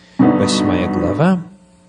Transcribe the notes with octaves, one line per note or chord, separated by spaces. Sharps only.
G2 B2 D3 B3 D4 D#4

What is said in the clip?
восьмая глава.